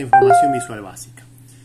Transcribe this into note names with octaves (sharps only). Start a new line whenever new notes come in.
G5
G4
F5